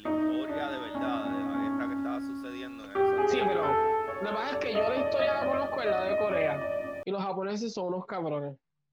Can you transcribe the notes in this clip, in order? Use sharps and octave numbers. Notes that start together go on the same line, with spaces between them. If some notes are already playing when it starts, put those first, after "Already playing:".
D#4
D4
C#4
C#4
C#4
G4
G#4
G#4
A4
C#5
D5
D#5
D5
D#5
D5
D#5
D#5
D5
D5